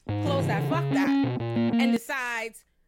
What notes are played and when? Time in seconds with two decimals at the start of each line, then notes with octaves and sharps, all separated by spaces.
0.09 G#2
0.25 E3
0.42 C#3
0.58 C#3
0.74 C#3
0.91 C#4
1.07 C#4
1.23 B2
1.40 A#2
1.56 A#3
1.73 A#3